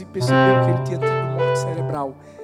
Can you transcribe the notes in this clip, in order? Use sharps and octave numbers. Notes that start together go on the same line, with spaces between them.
B2
C3 C4
B2
C3
A4
B4
C3